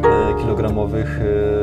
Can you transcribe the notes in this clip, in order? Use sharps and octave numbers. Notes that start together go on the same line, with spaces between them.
F#4 G#4 A#4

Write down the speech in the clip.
e, kilogramowych,